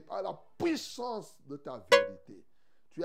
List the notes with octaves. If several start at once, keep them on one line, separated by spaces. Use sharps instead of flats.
B4 C#5 C6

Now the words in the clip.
par la puissance de ta vérité. Tu